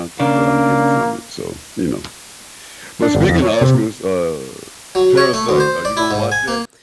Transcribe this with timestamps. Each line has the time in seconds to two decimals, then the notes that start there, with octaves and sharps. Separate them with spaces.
0.20 C#3 A#3 D4
3.02 D4
3.15 G1
3.29 F2
3.42 C#5
3.61 C3
4.95 F#3
5.17 C#5
5.34 A3
5.49 D2
5.60 C5
5.85 D5
5.97 E4
6.11 G#2
6.32 G#5
6.48 A#3